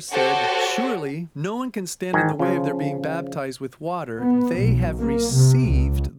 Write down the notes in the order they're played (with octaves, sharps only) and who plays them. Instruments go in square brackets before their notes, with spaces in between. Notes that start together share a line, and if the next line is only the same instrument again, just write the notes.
[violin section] F#4 G4 A4 C5 C#5 F#5
[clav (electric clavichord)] G#2 D#3 G#5
C#3 F3
[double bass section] B3
B1
A#3
C3
C#2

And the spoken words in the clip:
said, Surely no one can stand in the way of their being baptized with water. They have received